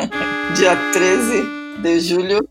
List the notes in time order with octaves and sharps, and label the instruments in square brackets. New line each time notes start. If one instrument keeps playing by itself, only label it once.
[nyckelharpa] D4 [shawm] G#4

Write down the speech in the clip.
dia 13 de julho.